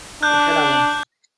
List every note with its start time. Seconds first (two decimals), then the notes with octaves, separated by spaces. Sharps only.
0.23 D4 F#6 G6